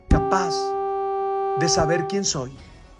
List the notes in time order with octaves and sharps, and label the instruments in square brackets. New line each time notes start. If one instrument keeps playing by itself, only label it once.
[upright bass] C#4 [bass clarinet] G4